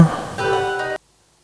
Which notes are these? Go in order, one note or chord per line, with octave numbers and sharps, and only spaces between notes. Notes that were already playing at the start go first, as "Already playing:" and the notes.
G4 A4 B4
F#5
D#4